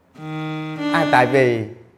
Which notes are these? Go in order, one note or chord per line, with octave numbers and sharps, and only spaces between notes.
D#3
D4